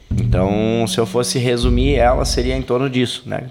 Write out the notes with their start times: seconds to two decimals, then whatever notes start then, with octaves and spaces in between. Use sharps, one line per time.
0.11 D#1 F#2
0.31 F#3
1.63 G1 C#2